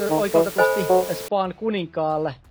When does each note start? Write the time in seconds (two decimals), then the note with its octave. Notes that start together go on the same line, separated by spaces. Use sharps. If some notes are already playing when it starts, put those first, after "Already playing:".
Already playing: A4
0.10 D#3
0.34 E3
0.58 A4 C5 D#5 G#5 B5
0.90 F#3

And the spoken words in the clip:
oikeutetusti Spaan kuninkaalle,